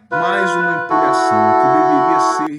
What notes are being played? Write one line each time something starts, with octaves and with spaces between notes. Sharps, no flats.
F4 B4
E4 F#4 A4